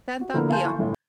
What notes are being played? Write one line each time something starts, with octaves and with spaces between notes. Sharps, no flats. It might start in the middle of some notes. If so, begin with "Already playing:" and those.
F#4
D3 F3 A#3 B3 E4 A#4
F5 G#5 A5 C6 G6
E4 C#6
G1 A2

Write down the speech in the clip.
tämän takia